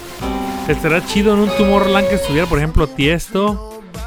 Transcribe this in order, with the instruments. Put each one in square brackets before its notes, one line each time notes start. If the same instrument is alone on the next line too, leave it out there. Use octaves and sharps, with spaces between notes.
[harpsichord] B2 G3 C4
[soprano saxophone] A4
[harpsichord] B1 G#4 D#6 [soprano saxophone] C#5
[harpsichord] B4 A#5 C6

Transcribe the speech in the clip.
Estará chido en un Tomorrowland que estuviera, por ejemplo, Tiesto.